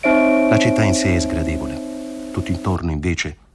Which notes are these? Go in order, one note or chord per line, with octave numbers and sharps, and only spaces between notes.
C4 D#4 C5 C#5 E5 D7